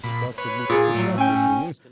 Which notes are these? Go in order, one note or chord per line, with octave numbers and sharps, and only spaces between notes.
A#2 B5
B4 C#5
A#2 G#4
A2 F#3
C#4 G5 G#5